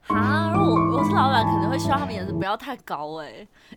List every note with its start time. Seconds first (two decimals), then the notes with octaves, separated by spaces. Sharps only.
0.10 G#2 C#6
0.54 E3 D6
0.76 C#6
0.98 G#2 B5
1.35 A5
1.41 E3 G#5
1.85 F#2 E5
2.28 C#3 E3